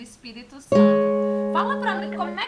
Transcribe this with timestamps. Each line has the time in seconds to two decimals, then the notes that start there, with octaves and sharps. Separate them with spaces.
0.72 G#3 C#5